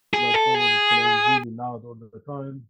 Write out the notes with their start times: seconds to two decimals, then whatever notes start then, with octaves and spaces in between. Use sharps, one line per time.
0.14 G#4
0.34 A4
0.54 G#4